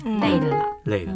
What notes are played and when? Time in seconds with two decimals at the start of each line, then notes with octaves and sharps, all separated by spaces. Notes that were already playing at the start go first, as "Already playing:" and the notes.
0.22 D4
0.31 C4
0.41 A#4
0.51 G#4